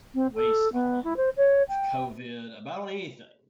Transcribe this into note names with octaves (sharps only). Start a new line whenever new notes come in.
C4
A4
B3
E4
C5
C#5
G5